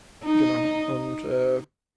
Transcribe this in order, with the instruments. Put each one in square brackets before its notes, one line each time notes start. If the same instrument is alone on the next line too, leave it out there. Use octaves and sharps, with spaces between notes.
[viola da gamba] D#4